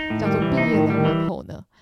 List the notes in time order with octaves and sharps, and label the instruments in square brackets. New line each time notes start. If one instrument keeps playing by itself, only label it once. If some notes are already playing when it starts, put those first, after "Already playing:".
Already playing: [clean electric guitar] D#4
A2
[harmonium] D#3
[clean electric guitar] G3
[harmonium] C3 [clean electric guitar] E3
[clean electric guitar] D#4
[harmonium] D#3
[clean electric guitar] A2
[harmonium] D#3 [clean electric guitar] G3
[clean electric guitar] E3